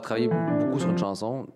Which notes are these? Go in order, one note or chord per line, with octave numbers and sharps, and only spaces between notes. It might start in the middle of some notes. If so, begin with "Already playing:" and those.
A3
E3
D4
C3
F3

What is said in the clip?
travaillé beaucoup sur une chanson,